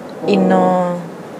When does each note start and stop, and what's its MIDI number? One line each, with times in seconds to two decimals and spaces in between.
0.21 0.68 46
0.21 0.68 51
0.21 0.68 58
0.21 0.68 60
0.21 0.68 71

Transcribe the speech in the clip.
y no...